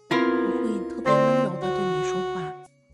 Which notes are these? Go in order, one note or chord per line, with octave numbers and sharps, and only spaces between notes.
B3 C4 E4 F4 A#4
D3 C4 D5 C6
F#4